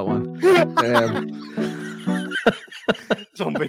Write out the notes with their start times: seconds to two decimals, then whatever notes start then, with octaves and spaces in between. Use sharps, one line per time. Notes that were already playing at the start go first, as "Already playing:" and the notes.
0.07 E3 B3 F#4
0.57 E3 B3 F#4
1.06 E3 A3 D4 F#4
1.57 E3 A3 D4 F#4
2.07 F#3 B3 D4 F#4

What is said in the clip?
one. Um, Zombie